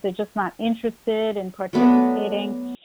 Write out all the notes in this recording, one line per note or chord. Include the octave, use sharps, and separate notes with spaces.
F#3 A3 B3 D4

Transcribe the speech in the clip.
They're just not interested in participating.